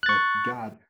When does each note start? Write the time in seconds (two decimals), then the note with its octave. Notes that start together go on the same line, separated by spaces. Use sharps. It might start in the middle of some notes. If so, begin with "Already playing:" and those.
0.03 F#6
0.06 A6
0.09 C#6